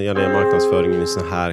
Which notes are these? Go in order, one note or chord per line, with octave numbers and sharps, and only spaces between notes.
C4 G#4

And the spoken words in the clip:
det gäller marknadsföring i en sån här